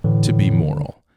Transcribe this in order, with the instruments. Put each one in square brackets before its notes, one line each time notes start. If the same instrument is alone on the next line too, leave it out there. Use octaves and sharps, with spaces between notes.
[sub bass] A2 [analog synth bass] D3 [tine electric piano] E3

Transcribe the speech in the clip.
to be moral.